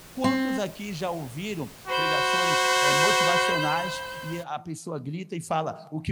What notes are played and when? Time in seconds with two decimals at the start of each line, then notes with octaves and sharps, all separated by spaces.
0.24 C4
1.87 F#4 C5 B5 G6